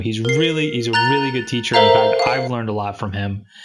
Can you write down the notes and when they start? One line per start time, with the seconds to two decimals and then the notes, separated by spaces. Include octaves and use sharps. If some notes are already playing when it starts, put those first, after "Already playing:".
0.25 A#4 C7
0.93 A#5 F#6 A6 G7
1.74 A4 A#4 C5 E5 F5 A#5
2.19 F5 C7